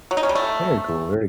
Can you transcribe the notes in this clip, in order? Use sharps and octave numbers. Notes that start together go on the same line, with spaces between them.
F#3
D#4
C#4
G3
A3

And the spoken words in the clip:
Very cool, very